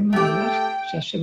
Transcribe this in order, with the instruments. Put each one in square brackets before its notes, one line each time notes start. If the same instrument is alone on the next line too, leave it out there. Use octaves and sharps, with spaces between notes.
[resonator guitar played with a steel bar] A3 G4 [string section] G5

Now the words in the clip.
מהלך שהשם